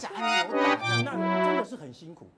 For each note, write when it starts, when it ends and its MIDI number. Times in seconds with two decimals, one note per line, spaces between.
0.20 0.41 77
0.20 0.41 78
0.20 0.41 82
0.20 0.41 87
0.50 0.73 61
0.50 0.73 62
0.50 0.73 67
0.50 0.73 71
0.50 0.73 73
0.50 0.73 75
0.80 1.00 46
0.80 1.00 79
0.80 1.00 86
1.10 1.59 54
1.10 1.59 64